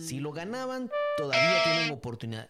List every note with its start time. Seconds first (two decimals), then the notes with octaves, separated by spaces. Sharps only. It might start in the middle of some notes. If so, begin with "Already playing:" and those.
0.92 D5
1.34 A#3 E5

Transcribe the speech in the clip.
Si lo ganaban, todavía tienen oportunidad.